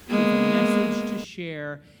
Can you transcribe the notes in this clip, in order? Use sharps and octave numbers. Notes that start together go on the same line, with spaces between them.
G#3 A#3 B3